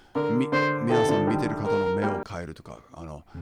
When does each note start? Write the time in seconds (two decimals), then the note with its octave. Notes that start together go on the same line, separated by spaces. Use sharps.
0.15 D3 A#4
0.52 D3 C5
0.89 C3 D#3 A4
1.08 D3 F3
1.27 D#3 G3
1.65 A#4
2.02 G3 A#3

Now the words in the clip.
み皆さん見てる方の目を変えるとかあの、